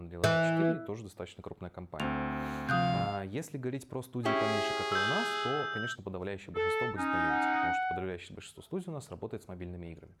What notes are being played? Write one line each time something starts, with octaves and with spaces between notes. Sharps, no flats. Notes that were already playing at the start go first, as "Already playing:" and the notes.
E3
D2 C4 F7
C3 F3 F5 D#6 F#6 G6
C#4 E4 G4 G#4
E6 G6
A4
C#4 D#4
F#5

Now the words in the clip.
Unreal Engine 4, и тоже достаточно крупная компания. А, если говорить про студии поменьше, которые у нас, то, конечно, подавляющее большинство будет на Unity, потому что подавляющее большинство студий у нас работает с мобильными играми.